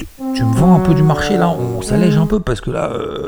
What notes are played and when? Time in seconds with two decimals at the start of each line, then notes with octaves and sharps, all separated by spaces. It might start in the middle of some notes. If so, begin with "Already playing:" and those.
0.20 C4
0.55 F#3
1.09 D3
1.48 F#2
1.87 G#3